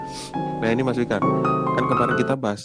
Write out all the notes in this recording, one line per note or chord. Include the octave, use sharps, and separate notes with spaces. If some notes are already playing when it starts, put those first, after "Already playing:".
Already playing: C#3 F#3 C4 D#4 A5
D#3 F#3 C4 G#5
C3 D#3 F#3 A3 C4 C#6
D#6
C6
C#6
D#6
E6
C3 F#3 A3 F#6